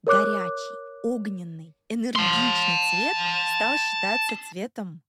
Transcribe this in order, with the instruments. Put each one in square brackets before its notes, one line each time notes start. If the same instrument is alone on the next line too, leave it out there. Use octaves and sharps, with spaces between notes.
[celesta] A#4 C#5 D6 F#6
[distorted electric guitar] A5 C6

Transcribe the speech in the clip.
горячий, огненный, энергичный цвет стал считаться цветом